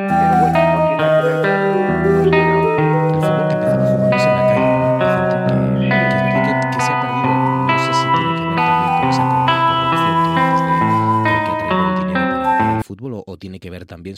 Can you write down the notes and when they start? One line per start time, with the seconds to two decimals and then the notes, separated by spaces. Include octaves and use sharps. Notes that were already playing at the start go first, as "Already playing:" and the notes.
Already playing: G3
0.09 E2 G5
0.33 F#5
0.54 D#4 E5
0.77 D#5
0.99 D#3 D#5
1.22 B4
1.43 G3 G4
1.73 F#4
1.89 E2
2.04 G4
2.24 F#4
2.33 D#4 G4
2.63 A4
2.78 D#3
2.93 B4
3.23 F#3 D#5
3.67 C2
4.12 B3
4.57 C3
5.01 F#3
5.46 C2
5.90 B3 E5
6.35 C3
6.75 B5
6.79 B3 A5
7.02 B5
7.24 C3 A5
7.47 B5
7.69 E4
8.14 E3
8.58 B3 A5
8.88 G5
9.03 C3
9.18 A5
9.47 E4 B5
9.92 E3
10.37 C4
10.81 A2
11.25 D#4
11.71 F#3
12.15 C4
12.45 A5
12.60 A2